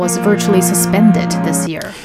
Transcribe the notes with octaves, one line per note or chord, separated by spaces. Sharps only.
F3 A#3
A#2
F3
F3 A#3
F3
A#2
D#4
G#3 C#4